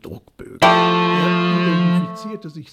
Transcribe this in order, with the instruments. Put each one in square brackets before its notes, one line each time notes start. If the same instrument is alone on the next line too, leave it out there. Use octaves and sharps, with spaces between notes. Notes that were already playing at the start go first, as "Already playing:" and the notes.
[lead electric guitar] F3 [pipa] A3 E4 G4